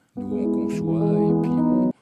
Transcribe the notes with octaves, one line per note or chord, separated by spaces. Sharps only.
B3
G#3
E4
G#3
E3
E3
G#3
E3
B3
B3
D#4
F#3